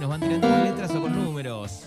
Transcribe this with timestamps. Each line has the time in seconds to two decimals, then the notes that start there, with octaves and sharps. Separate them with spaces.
0.22 F#2 E4
0.43 G3 A#3 B3 A#4 F5
0.73 E2
0.90 E4
1.04 D#3 B3